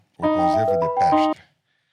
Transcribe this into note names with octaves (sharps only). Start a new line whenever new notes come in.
D#4 B5
G5
E5
B4
B5
G5
D#4 C6